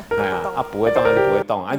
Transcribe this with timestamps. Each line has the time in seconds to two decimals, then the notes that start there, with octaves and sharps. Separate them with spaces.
0.11 A#4
0.86 D5
0.96 C5
1.05 A#4
1.17 G4